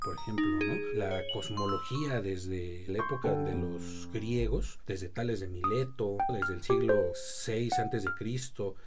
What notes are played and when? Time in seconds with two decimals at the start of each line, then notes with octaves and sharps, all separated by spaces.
0.02 D#6
0.18 A#5
0.38 D#4
0.61 G#4
1.11 C#5
1.29 F#7
1.57 C6
1.69 E6
1.95 C#6
2.99 C6 C#6 G6
3.24 D3 A4 G5
3.53 F2
4.39 F#1
5.64 D#6
6.20 G5
6.42 F6
6.70 G4
6.89 C5
7.72 F#5
8.07 F6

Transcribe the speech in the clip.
por ejemplo, ¿no? La cosmología desde la época de los griegos, desde Tales de Mileto, desde el siglo VI antes de Cristo,